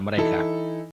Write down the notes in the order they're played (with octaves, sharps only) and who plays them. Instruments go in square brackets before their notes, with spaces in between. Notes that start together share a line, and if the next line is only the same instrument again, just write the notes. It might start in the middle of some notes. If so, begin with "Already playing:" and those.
[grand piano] E3 D#4 E4 A4